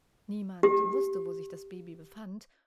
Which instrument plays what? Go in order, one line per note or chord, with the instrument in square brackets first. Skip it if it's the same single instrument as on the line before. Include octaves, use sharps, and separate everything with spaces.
[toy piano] G4